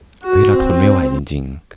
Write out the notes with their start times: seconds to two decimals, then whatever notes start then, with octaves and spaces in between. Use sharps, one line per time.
0.23 F#4
0.55 C4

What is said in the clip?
ฮ้ยเราทนไม่ไหวจริง